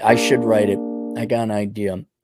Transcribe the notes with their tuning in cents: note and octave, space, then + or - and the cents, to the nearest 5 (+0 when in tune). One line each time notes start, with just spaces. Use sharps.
A#3 +0 D4 +0 G#4 -35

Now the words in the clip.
I should write it. I got an idea.